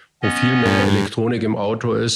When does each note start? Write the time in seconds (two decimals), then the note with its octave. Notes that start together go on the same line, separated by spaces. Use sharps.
0.22 B3 C#4 D#5
0.66 G2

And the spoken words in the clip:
wo viel mehr Elektronik im Auto ist.